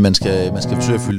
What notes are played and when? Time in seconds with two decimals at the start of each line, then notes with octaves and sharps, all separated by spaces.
0.21 E1 G#2 C#3
0.61 B2